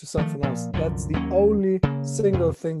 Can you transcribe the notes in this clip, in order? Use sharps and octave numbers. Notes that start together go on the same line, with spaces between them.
D#3 F3 G#3 A3
A#2 F3
C2 F#2 D3 F3
D#2 F#3 A#3 C#4
C#3 A#3
F2 C3